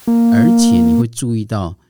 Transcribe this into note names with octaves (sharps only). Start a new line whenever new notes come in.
A#3